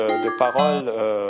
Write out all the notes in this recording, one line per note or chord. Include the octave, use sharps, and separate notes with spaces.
D#4 F4 G5
D6 G#6
D#6 G6
F#3 D#5 F#5 E6